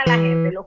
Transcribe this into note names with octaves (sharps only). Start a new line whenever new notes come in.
E3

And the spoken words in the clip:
a la gente lo